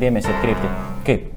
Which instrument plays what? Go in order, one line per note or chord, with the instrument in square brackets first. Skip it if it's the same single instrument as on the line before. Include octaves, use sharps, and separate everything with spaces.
[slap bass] C2 [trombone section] F#2 [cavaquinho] A4 A#4 C5